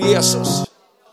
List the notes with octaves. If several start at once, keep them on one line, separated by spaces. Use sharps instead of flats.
B2 F#3
C#3 F#3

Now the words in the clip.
Jesus.